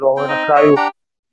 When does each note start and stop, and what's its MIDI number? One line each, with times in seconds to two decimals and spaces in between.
0.17 0.43 60
0.17 0.43 79
0.29 0.49 63
0.56 0.76 73
0.56 0.70 75
0.56 0.70 76
0.76 0.88 62
0.76 0.90 67
0.76 0.88 78
0.76 0.88 82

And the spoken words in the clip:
Ovo je na kraju